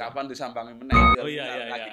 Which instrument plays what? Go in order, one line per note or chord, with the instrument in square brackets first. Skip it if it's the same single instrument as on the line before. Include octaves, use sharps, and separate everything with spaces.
[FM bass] B1 [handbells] A#3 D#6 C#7